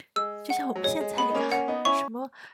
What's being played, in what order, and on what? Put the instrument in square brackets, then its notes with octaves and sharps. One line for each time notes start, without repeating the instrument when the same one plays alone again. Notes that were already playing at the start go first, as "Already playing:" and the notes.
[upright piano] G#3 [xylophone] E6
[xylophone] F#5
[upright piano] F#3
[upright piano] G#3 [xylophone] C#5
[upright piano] G#3
[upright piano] G#3 B3 [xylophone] B5
[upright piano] D#4
A#3 C#4
[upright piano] A#3 C#4 [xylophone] F#5
[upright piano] B3 D#4
[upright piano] C#4 E4 [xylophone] C#6